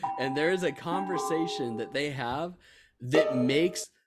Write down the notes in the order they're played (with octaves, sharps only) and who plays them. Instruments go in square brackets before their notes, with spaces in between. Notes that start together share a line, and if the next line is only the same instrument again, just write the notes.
[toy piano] G5 B5
D4 G5 B5
F#4 G#4 G5
[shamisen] A4 D5 D#5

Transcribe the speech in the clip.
And there is a conversation that they have that makes